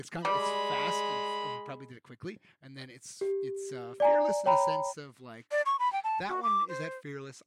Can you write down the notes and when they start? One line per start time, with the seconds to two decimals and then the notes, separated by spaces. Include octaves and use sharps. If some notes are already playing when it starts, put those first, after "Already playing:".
0.25 G3 G#3 B5
3.21 G4
4.00 D5 G#5 A#5
4.46 C#5 G5 A#5 B5
5.51 D5
5.66 C#6
5.79 B5
5.93 G5
6.04 A5
6.29 F#4
6.43 D6
6.68 C5